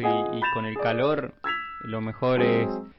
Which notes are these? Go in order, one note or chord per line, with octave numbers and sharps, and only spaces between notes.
B3 F4 G#4 D#5 F#5 G#5
B5 G6 A6 E7 F7
G#4 D5
E6 G#6 B6 F7
F#3 G#3 C4 G#4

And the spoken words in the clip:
y, con el calor, lo mejor es